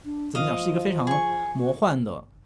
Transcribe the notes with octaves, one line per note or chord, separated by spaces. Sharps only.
D4
F3 D#5 F5
G#4 C#6
F#4